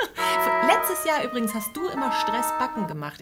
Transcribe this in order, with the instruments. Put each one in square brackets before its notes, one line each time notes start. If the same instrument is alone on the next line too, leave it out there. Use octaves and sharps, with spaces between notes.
[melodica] F#3 E4 A#4 E5
D#5
C6
G4
D#4 A4 A5
D#4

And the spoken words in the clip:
Letztes Jahr übrigens hast du immer Stressbacken gemacht.